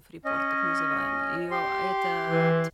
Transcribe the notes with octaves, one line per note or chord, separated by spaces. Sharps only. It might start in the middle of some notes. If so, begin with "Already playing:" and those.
C#4 D#5
G4 C6
E3